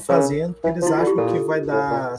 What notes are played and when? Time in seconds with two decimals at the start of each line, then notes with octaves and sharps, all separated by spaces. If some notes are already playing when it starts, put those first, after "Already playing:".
0.09 C#3 A#4
0.64 E3
0.82 F3
0.87 E4
0.97 D3 F4
1.07 G4
1.18 A#2 A4
1.72 A2
1.90 A#2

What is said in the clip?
fazendo, porque eles acham que vai dar